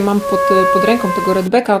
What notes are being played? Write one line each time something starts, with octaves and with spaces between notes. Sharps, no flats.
C#5
C5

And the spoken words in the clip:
mam pod, pod ręką tego redbacka,